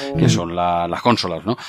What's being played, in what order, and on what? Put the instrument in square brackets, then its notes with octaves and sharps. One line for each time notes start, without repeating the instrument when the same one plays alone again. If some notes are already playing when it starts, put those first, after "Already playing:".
Already playing: [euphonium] C#3
[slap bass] E3